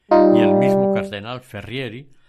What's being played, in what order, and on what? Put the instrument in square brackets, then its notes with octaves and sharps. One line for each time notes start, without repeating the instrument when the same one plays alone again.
[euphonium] G3 [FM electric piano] D#4 F4